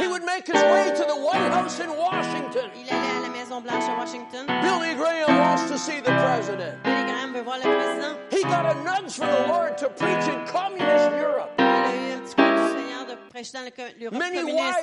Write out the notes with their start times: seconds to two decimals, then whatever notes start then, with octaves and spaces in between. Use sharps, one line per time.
0.53 A3 D4 G4 A#4
1.33 A#2 F#3 B3 D#4
2.11 E3 G#3 B3
2.90 A2 F#3 B3 E4 G#4
3.70 F#3 B3 E4 A4
4.48 A2 F#3 B3
5.28 F3 A3 C4 E4
6.06 C3 E3 G3
6.84 G#3 C4 F4 A#4
7.63 G3 C4 E4 G#4
8.43 C#3 E3 G#3 C#4
9.21 A#2 G3 B3
10.00 E3 G#3 B3
10.79 F#3 A#3 D4
11.58 G3 C4 F4 A#4
12.37 G#3 C#4 E4 G4 A#4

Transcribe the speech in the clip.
He would make his way to the White House in Washington. Il allait à la Maison Blanche à Washington. Billy Graham wants to see the president. Billy Graham veut voir le président. He got a nudge from the Lord to preach in communist Europe. Il a eu un petit coup du Seigneur de prêcher dans l'Europe Many communiste.